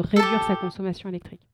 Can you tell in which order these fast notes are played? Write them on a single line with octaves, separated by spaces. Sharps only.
A4 A5 G4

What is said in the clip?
réduire sa consommation électrique.